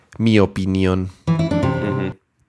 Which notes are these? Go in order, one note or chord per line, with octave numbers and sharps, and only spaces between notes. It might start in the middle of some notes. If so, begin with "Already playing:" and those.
E3
E4
D4
C3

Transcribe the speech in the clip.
mi opinión. Yo